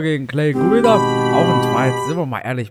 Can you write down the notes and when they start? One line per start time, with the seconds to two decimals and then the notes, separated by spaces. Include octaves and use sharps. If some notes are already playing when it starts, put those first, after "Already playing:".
0.54 G#1 C4 G4
0.84 B2 B5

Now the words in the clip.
gegen Clay Guida. Auch ein Fight, sind wir mal ehrlich,